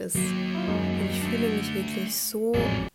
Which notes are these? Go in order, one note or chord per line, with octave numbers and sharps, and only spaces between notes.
D#2 F#3 A#3
E4 F4
F#2 G#3 D#4
A3 D4
A1 F2 F#3 G#3 C#4 D5